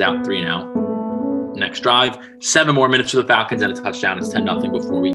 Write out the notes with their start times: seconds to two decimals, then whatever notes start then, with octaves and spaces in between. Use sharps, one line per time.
0.06 B3
0.75 A3
1.10 B3
1.21 C#4
1.31 B3
1.44 B3
1.78 B3
3.51 B3
4.21 A3
4.38 A3
4.55 B3
4.72 B3
4.89 C#4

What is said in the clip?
out three and out. Next drive, seven more minutes for the Falcons and a touchdown. It's 10 nothing before we